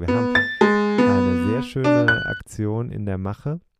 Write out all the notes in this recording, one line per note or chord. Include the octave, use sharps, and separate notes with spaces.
B3
A6
G#3
B3
D4
F#6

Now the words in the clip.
Wir haben eine sehr schöne Aktion in der Mache.